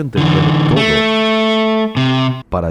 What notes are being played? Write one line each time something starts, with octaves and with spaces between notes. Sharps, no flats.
D3 E3
A3
C3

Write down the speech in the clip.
entender todo para